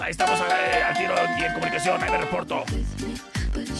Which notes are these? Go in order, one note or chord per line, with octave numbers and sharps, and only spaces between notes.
F#4
A4
F#4
F4
F4
F4
D#4
F4
F#4
A4
D#4